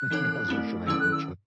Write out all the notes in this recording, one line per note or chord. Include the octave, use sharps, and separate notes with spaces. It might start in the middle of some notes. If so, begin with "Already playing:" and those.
Already playing: F#6
E3 C4 D#4 A4 C#5
A3 C4 E4
D#3 F#3 C#4 E4 A4 E6
F#6
E6